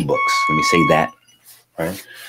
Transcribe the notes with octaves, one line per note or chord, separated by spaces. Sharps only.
C#6